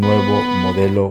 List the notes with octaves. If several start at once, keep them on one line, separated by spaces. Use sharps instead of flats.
B3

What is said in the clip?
nuevo modelo